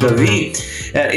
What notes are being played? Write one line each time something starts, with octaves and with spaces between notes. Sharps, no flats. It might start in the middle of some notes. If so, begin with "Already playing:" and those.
C#3
C3
A#2
G#2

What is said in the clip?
Davi, é,